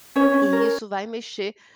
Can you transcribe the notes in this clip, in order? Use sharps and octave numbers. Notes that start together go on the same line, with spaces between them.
C#4 C#5
C#4
A#4